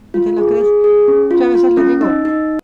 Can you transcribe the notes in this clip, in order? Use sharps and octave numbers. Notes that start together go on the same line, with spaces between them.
F4
G#4
G#4
G#4
C#4
F4
F4
C#4
D#4
D#4